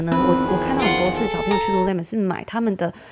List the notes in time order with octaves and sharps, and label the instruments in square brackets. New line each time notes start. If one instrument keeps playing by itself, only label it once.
[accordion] E2 D#3 F3 [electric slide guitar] C4 [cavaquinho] B4
[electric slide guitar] G#4
[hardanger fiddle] F4 F#5
A4
[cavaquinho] A#5